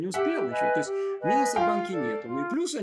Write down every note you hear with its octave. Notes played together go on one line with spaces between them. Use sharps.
G4 E5 F#5
B4 D#5 G#5
G4
B4 D#5 G#5
F4 F5 G5
A4 D5
F4